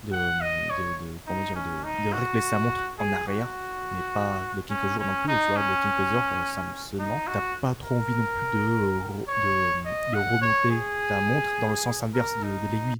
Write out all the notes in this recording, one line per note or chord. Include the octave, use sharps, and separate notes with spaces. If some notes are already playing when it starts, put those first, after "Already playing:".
F#5
D#5
C#5
D#4
C#4
D#4
F#4
G#4
F#4
C#4
C#4
D#4
C#4
D#4
F#4
A#4
C#5
D#5
F#5
C#5
G#4
A#4
D#4